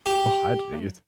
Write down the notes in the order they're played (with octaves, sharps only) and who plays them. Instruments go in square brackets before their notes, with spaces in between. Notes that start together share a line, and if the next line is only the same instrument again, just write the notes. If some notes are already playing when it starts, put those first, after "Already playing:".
[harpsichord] G4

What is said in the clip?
Å, herregud.